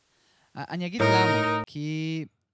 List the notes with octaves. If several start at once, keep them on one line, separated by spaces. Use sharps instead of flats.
A2 D#4 A#4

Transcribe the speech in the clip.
אני אגיד למה. כי,